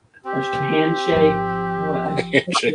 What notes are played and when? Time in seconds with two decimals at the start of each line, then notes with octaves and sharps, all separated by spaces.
0.25 C4 G4
1.12 G#1 F3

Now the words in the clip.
a handshake. I, I Handshake.